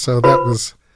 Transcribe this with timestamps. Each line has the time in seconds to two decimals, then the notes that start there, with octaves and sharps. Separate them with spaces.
0.24 F4 B4 C5 B5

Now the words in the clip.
So that was